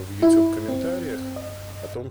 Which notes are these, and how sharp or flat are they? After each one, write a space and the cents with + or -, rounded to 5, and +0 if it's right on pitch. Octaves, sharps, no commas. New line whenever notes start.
E4 +0
C4 +0
D#5 -30